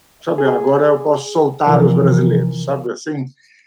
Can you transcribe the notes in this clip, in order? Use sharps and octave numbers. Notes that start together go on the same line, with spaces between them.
G#4
C3 E3 F3 A#4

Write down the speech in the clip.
sabe, agora eu posso soltar os brasileiros, sabe, assim,